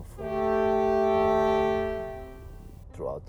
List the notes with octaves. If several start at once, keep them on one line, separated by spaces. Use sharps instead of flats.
A3 G4